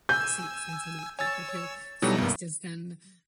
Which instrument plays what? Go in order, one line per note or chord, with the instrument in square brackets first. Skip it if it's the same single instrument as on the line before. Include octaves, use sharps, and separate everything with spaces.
[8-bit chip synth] G#5 E6 [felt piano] G6
[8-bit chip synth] C#5 E6 [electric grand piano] G#5 A6
[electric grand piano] B2 F#3 G3 [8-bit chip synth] D#4 E4 A4
[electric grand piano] C2 A#3 [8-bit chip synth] G2 B3